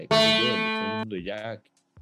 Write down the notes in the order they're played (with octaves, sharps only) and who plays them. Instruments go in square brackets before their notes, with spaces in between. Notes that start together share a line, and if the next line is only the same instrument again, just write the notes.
[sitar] A3